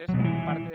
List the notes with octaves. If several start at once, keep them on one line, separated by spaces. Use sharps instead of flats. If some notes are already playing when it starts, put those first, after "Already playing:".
F#3
B2
G#3
E3